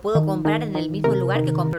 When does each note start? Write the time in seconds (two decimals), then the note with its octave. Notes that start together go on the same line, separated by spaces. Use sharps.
0.15 D#3
0.45 D#3
0.75 D#3
1.04 C3 A#4
1.35 D#3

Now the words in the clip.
puedo comprar en el mismo lugar que compro